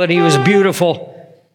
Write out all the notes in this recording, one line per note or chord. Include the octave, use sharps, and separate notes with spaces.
G4